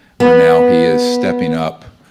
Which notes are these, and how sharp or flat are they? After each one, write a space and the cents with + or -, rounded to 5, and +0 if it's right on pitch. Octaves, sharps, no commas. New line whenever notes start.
B3 -10